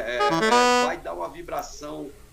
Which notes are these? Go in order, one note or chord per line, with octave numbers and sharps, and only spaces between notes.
G#4
E3
A3
B3